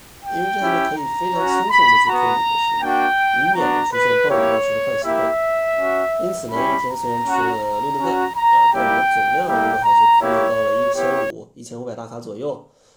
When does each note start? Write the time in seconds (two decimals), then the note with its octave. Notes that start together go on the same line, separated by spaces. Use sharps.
0.23 G5
0.60 C#4 E4 G4
0.97 A#5
1.33 C#4 F#4
1.70 B5
2.07 B3 F#4 A#5
2.81 A#3 D4 F#4 G5
3.55 B3 D4 F#4 A#5
3.92 B4
4.29 A#3 E4 G4 C#5
5.03 A#3 E4 G4 E5
5.77 C#4 F#4
6.50 G3 C#4 E4 G4 B5
6.88 A#5
7.25 C#4 F#4
7.61 A#5
7.99 C#4 F#4
8.35 A#5
8.72 G3 A#3 E4 G4 G5
9.46 G3 A#3 E4 G4 G5
9.83 A#5
10.20 A#3 E4 G4 C#5
10.94 B3 E4 G4 C#5